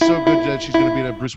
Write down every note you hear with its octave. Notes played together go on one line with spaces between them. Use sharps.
E4
E4
E4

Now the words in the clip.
so good that she's going to be in a Bruce